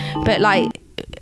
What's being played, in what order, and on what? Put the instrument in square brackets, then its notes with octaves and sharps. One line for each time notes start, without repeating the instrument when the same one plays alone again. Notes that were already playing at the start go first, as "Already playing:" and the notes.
Already playing: [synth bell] D3 G5
D#4 A5
A#3 A5